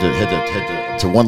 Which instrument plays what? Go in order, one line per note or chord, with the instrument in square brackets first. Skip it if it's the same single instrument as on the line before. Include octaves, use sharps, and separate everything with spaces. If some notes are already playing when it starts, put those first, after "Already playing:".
Already playing: [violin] A#3 [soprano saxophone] F4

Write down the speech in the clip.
to head to head to, to One